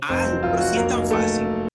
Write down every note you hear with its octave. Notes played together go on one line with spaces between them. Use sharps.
F1 C4 C5
F#3
F1 F4
F#3 F#4
F1 A#3 A#4
F1
F1 A3 A4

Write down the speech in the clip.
hazlo, pero si es tan fácil,